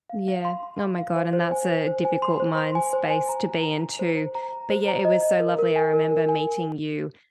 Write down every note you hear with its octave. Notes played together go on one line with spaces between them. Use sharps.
F5
F5
C6
C6
C6
F5
C5
C5
G#5
C5
C5
G#5
C6
C5
C6
G#5
C5
G#5
A#5
A#5
A#5
A#5
C5
A#5
A#5
A#5
C5
A#5
D#5
D#5
A#4
A#4
G#5
A#4
A#4
G#5
G#5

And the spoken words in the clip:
Yeah. Oh my God. And that's a difficult mind space to be in too. But yeah, it was so lovely. I remember meeting you.